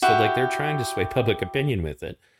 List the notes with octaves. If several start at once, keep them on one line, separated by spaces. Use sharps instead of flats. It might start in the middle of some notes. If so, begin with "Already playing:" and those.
E4 F#4 G4